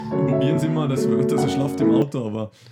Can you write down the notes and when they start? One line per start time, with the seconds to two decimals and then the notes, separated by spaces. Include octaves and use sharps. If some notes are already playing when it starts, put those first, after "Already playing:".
Already playing: D2 A5
0.11 D3 F#3 C#4 C#5
0.32 E5
0.54 B2
0.96 F#3 A3
1.38 F#2 F#5
1.79 E3 A3 E4